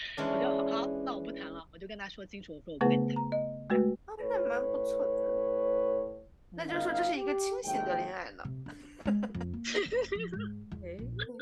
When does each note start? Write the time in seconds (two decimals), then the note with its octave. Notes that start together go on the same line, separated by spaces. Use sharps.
0.17 E3 G#3 C#4 D4
2.81 C#3 A3 B3 G#4 B4 F#5
3.16 A#5
3.32 D#5
3.70 G#3 A3 F#4 B4
4.21 A2 B4 C#5
6.69 G1 A2 B3 D#4 D#5 F5
7.15 G4
7.64 D#2 A2 C3 F#3 G#3 G5
8.45 C3
8.66 D4
9.06 G#3
9.35 F2
9.54 A#3
9.86 F1
10.15 F3
10.33 G#2
10.72 E2
10.99 A#1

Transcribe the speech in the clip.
我就好，那我不谈了，我就跟他说清楚，我说我不跟你谈。这样哦，那蛮不错的。那就是说嗯这是一个清醒的恋爱呢。哎，